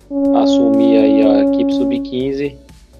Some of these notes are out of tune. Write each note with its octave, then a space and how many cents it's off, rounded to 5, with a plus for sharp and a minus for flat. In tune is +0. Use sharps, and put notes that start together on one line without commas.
C#4 +0